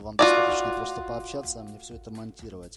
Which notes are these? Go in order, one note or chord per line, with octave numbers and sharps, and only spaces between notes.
F4 F#4 D5